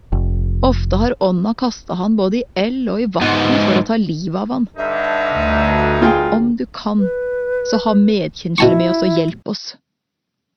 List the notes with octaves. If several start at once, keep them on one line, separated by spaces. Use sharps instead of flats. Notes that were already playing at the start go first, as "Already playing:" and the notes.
F1
G#2 B3
G2 D3 D#4 E5
D2
F4 G#4 G5
B4
B2 E4 A5 C#6